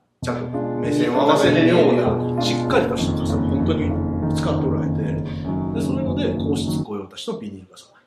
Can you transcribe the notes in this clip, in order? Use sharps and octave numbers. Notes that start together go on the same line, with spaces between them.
B2
G#3 D4 F4
B2
G#3 D4 F4
B2
G#3 D4 F4
B2
G#3 D4 F4
F#1
F2 D#3
F#1
F2 D#3
F#1
F2 D#3
F#1
F2 D#3
F#1
F#2 D#3 F#3
F#1
F#2 D#3 F#3
F#1
D#3 F#3